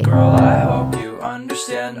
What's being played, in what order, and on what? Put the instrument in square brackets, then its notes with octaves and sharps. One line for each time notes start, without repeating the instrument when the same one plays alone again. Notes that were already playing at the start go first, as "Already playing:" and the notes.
Already playing: [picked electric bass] A2 D3
[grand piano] F2
C2